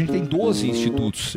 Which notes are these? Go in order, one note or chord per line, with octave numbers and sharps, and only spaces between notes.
C#3
G#2
A#2
C#3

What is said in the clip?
gente tem 12 institutos,